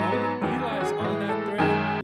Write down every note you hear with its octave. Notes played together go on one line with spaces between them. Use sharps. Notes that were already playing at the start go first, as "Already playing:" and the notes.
Already playing: G#2 F#3
B3
E2 D#3 F#3
C#4
F#4
G#4
A2 E3 G#3
A4
F#2 D#3 G#3